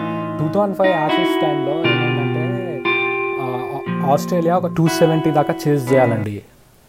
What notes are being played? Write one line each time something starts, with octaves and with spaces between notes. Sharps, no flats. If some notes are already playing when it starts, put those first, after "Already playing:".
Already playing: A2 E3 D#4 F4
D#4 F4
E4 F#4
B2 F4 G4
F4 G4
A#2 F3
E4 F#4
C3 D#3 B3 C#4